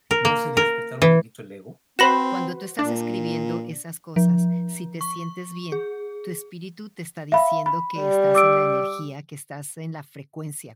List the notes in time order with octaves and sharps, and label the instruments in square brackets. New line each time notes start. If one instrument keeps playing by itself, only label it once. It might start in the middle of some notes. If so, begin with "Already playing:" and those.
[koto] A#4
A#3
A#4
E3
[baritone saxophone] C4 [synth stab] F#4 B4 C5 [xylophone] B5 A#6 E7
[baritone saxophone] A#2 [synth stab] D4
[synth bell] F3
C#6
G#4
[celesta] E5 F5 B5
B5
[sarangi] G3
[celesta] D6 E6 D7